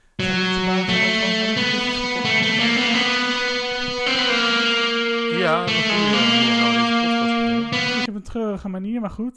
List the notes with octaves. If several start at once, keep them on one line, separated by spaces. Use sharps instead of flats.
F#3
A3
B3
A3
A3
A#3
B3
A#3
B3
C4
B3
A#3
A3
G#3
A#3
B3